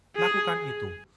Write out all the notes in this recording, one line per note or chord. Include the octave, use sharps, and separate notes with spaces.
G#4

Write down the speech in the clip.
lakukan itu